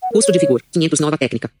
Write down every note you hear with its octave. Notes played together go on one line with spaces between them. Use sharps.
F#5
A#4
C#5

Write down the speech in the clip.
Custo de vigor. 500 nova técnica.